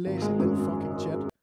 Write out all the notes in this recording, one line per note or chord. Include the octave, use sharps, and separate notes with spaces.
G#1
G#3
F#2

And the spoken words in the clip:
læser den fucking chat?